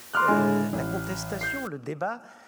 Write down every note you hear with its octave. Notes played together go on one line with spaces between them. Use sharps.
C6 D6 F6 F#6
A2 D3 G#3 G#5
A1
G6 C7